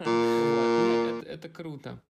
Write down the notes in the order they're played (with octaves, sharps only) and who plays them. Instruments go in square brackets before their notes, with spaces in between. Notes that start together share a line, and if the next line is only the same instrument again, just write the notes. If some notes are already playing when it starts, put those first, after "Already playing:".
[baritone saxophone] A#2